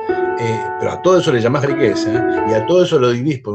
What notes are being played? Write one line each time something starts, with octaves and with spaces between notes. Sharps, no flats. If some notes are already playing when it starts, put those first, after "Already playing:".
Already playing: A4
F#4
E4
E4
F#4
A4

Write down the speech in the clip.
eh, pero a todo eso le llamas riqueza y a todo eso lo dividís por